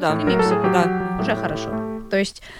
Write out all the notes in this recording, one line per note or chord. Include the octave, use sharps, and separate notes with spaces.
A2
F#3 A#4
A4
A2
G#4
F#3 G4
F#3
F#3
A2
A2
A2
A3